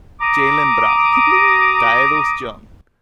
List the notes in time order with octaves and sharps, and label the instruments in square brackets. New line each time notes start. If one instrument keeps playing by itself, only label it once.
[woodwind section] A#5 D6 D#6